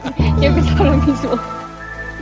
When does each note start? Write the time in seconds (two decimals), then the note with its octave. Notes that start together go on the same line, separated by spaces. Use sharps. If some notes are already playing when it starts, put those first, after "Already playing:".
0.19 D#2 D3